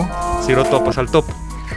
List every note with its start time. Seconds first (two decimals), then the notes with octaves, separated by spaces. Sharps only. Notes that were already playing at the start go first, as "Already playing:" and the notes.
Already playing: G5
0.09 F3 F4
0.28 A2
0.35 F4
0.47 A2
0.59 G4
0.67 F3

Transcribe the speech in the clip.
topo. Si lo topas al topo.